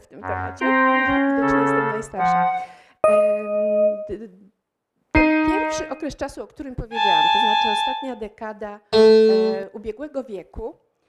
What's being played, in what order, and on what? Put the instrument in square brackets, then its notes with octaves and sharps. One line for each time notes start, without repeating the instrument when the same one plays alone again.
[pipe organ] F#2
[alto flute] C4 [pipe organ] G5 A#5 C6
[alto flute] C#4
[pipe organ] C#3 A4
[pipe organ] F3 [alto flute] F#5
[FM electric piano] D#5
[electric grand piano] D#4 C7 D#7
[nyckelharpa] G#5 A5
[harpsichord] A3